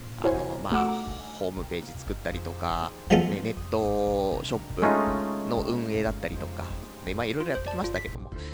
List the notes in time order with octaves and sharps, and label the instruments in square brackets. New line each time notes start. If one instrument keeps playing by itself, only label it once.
[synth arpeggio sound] E4 F#4 C5 C#5 G#5
A3 F#4 F#5 D6 E6
[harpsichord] F3 F#3 G#3 B3 F4 A4
[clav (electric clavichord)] G#3 A3 C#4 D#4 F4
[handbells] F4
C5
D5 A5
F4
B6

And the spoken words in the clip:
あの、まあ、ホームページ作ったりとか、ね、ネットショップの運営だったりとか、ね、まあいろいろやってきましたけども、